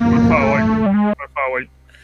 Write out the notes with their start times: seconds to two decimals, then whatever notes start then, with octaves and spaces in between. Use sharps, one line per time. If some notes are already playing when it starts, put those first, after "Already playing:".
Already playing: A#3
0.37 A#3
0.43 A3
0.86 G3
0.94 G#3